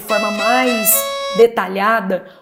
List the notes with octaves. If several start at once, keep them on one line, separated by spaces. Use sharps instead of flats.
E5
E5
E5
C#5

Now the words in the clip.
forma mais detalhada,